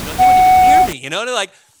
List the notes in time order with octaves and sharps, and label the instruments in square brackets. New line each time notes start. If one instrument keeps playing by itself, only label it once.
[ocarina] F#5